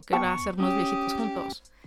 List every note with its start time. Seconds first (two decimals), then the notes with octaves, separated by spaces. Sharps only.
0.13 B3 G5 A5 C#6
0.60 C#4 G4 D#6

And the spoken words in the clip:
Que era hacernos viejitos juntos.